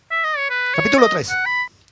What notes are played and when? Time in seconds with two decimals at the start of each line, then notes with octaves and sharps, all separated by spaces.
0.11 E5
0.24 D#5
0.37 C#5
0.50 B4
0.74 C#5
0.98 D#5
1.29 F#5
1.46 B5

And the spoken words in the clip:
Capítulo 3.